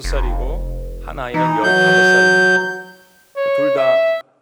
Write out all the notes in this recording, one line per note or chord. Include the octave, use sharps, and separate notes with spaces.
F1
E3 D#4
F#3 G6
C#5
E5